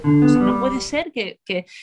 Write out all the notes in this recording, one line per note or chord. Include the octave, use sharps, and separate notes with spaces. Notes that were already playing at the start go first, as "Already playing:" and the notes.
D3
B3
G3